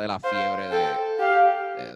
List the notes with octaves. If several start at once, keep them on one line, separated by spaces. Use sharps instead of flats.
C5 F5
A4 G5
G4 F5